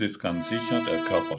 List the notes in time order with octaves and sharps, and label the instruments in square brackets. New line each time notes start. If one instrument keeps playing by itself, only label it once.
[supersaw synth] E4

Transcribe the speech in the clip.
ist ganz sicher, der Körper